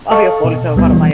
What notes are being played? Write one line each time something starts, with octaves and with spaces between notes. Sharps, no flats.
A4 D#5 F5 A5 C#6
B2
D2 G3 B3
E3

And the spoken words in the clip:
aviopuoliso on varmaan